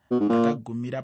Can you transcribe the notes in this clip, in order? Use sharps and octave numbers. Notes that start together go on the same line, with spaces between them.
B2
G#2
A#2